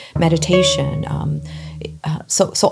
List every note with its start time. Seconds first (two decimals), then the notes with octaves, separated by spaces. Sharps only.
0.15 D#2 D3 D#3
0.53 C#5